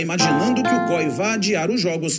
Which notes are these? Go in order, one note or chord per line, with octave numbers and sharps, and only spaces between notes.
A2 F3 C4
F4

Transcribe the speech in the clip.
imaginando que o COI vá adiar os Jogos